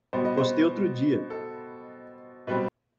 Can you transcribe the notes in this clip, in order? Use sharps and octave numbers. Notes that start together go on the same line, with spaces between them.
B2 G3 B3 C5
D#5
C5
A4
B2 G3 C4 B4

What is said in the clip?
Eu postei outro dia.